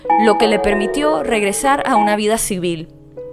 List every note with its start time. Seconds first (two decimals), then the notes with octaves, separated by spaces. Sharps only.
0.10 E4 G#5
0.40 A4 C#5 F#5
0.72 F#4 E5
1.02 A4 C#5
1.33 D4
1.64 G#4 C#5
1.95 E4 G#5